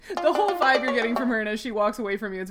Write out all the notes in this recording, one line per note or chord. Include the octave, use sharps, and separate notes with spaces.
F4
D4
F4
B4
D5
C#5
E4
A3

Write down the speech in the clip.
the whole vibe you're getting from her, and as she walks away from you, it's